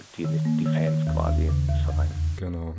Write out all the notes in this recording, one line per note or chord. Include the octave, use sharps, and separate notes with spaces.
D#3
A#3
D#3
D#3
D#2
D#2
C#3
D#2
E2
E2